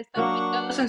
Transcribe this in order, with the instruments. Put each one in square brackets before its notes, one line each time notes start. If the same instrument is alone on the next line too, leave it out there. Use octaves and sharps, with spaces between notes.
[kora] F#3 A#3 F#4 [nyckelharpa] D4 F#5 [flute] C#6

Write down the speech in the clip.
estar ubicados en